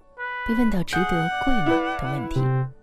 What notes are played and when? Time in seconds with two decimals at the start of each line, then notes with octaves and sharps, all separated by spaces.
0.19 B4
0.93 G#4 F#5 G6
1.32 D5
1.66 E4 B4
2.36 C3 C4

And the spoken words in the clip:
被问到值得贵吗等问题，